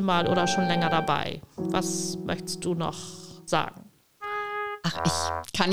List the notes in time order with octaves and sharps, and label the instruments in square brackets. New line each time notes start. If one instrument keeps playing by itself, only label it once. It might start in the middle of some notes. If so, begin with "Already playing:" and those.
[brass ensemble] A#1 F#3 A#3 A4 C#5 G5
[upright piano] E3 F#3
[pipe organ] G#4
E2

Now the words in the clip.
Mal oder schon länger dabei? Was möchtest du noch sagen? Ach, ich kann